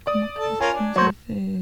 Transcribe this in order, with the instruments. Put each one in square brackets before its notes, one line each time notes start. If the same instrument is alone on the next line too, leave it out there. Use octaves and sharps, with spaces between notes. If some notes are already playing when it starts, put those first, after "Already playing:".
[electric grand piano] D5 D#6
[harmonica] A4
[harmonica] C#4 F4 A#4 [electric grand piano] G#5
[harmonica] D4
[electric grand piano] F#3 [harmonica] F#4 [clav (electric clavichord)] C5 C#5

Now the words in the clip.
Comment, que- comment dice?